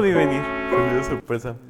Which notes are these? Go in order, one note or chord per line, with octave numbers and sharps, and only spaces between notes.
A3 C#4 D4 F#4 C#5
F#4 C#5 F#5 C#6